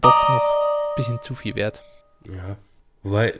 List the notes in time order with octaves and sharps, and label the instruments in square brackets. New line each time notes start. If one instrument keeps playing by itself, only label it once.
[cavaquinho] D5 D#5 A#5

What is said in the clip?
doch noch ein bisschen zu viel wert. Ja. Wobei